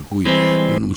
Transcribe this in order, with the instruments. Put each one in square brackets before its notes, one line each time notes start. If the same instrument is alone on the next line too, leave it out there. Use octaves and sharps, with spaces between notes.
[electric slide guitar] E3 G#3 C4 [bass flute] G3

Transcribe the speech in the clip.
cui non